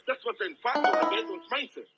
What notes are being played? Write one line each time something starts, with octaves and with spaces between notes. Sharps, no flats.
D4
F#5
D#5
E4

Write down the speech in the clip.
ist das, was dein Vater oder wer sonst meinte.